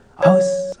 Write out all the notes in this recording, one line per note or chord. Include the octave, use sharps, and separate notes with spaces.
C#5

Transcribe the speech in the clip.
aus,